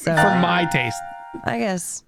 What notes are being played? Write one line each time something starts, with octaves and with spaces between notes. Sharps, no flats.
F5 G5 A#5 F#6 A6